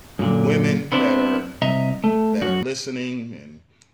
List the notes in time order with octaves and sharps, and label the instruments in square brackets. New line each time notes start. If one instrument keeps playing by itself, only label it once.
[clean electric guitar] F#2 A#2 D3
B3 C4 D4 E4
C2 D#5 E5 A#5
A3
F#2 F#4